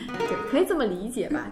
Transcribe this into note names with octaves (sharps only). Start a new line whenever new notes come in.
B3
F#3
A#4
G#3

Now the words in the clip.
对，可以这么理解吧？